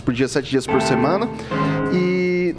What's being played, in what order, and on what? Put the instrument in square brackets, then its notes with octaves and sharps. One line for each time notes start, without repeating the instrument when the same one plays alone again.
[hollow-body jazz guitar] C3 D#3 A3 A4
G#2 D#3 G#3 C#4 C5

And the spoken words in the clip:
por dia, 7 dias por semana, e